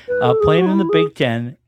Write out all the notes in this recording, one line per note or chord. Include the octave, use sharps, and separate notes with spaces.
B4
A4
G#4
F#4
D#4
E4
G#4